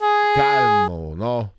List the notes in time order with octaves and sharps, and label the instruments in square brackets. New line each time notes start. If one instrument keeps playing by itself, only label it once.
[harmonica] G#4